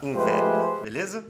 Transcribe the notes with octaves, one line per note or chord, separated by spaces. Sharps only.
F3 G#3 A3 G4 B4 C5